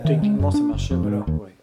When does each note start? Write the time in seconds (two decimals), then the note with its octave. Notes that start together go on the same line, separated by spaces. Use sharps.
0.05 D#3
0.22 G#3
0.40 F#2
0.54 D4
0.73 F#1
0.91 F2
1.03 G#2
1.27 D#2